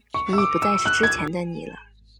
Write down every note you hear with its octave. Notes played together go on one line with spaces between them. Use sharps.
C#6
E6
D6
E6
F#6
G#6